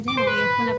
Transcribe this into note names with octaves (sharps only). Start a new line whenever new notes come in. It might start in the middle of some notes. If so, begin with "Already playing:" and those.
D6
C5
B4